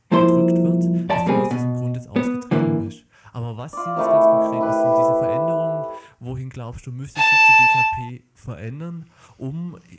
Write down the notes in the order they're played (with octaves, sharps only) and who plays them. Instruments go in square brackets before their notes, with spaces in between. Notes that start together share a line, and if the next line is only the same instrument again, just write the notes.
[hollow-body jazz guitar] C2 F3 A#3 E4 C5 C6
F2 D5 A5
B2 G3 A#3 C4 G#4
B2
B3
D3 E3 F#3 A#3
[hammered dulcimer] F4 D5
C3 D#3 A3 E4
E4 G4 B4
[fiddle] A5